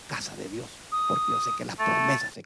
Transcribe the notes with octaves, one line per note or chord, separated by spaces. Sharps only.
D#6
A3 A6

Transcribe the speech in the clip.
casa de Dios, porque yo sé que las promesas se